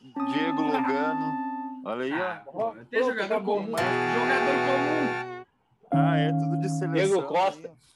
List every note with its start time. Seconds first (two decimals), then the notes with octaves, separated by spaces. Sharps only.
0.16 C4 C#4 A5 D#6
3.78 B2 E3 F#4 G#4 G5 A5 F6
5.92 D#3 C#4 F5